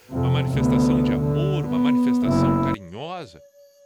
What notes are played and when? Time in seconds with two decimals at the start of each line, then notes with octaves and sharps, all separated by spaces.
0.10 F2 C3
0.52 D2 B3
1.18 D3
1.67 B3
2.24 F#1 E4